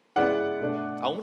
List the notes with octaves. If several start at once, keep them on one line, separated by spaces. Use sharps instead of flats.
C#3 G#3 B3 E4 D5 F#5
B2 A3 D4